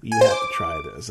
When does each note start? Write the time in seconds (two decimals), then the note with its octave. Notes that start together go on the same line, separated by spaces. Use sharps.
0.12 G#5
0.21 C5
0.31 D6